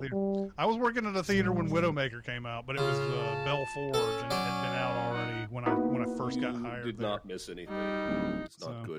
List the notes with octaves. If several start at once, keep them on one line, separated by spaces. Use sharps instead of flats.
G3
A#1 G3
C#3 F4
A5
C#4 A4
F#3 D5
D#4 F#5
A#3 B3 D#4 E4 F#4 B4
G3 D#4
D1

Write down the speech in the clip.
theater. I was working at a theater when Widowmaker came out, but it was uh, Bell Forge, and it had been out already when I when I first got You hired. Did there. not miss anything. That movie's not So.